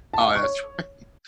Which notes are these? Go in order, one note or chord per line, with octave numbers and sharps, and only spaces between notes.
A5
F5
D#5
C#6
C#5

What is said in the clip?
Oh, that's right.